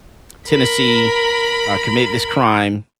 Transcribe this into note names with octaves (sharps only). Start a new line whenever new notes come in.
A#4 B5